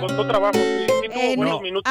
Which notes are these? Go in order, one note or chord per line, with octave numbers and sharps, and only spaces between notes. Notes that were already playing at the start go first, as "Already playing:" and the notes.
Already playing: C3
C#4
A3 F#4 A4
C5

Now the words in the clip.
costó trabajo, sí, sí tuvo En- buenos minutos.